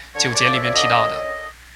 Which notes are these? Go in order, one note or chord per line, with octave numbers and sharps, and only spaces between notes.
D3 C#5
F#2
D5
F3
F#2 E5
D5
D3 D#5
F#2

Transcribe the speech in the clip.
九节里面提到的。